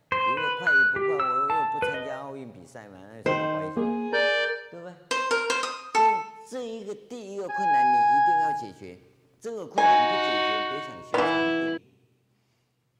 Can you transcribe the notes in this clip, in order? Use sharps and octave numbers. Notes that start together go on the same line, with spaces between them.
C5
B4
F#6
G4
E6
A5
B4
D#5
D#3 C5
A#3 G#4
A#4 D5 G6
C5
A#4
C5
D#6
A4
G#5
D#4 F#4 G#5
E3 B3 E4